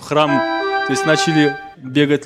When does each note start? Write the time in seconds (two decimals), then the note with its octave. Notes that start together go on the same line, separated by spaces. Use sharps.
0.27 E4 G5
0.61 G4
0.93 G4 G5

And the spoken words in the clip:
храм, то есть начали бегать